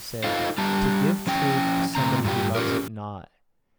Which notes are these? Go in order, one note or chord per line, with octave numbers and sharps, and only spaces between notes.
D#4 F4 A4 C5 D#5 F5
G3 G4 A5 A#5
F3 C#4 G5
A2 C#3 C4 A#5
G2 F4 G4
C#4 F4 G4 A#4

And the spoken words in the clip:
said, to give truth to somebody who loves it not